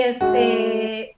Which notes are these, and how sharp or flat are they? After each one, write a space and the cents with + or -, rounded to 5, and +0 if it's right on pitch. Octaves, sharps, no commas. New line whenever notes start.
G#3 +30 F#4 +0